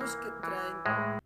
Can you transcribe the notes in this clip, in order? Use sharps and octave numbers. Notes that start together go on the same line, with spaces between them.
E3 A#3
E3
A2 G#3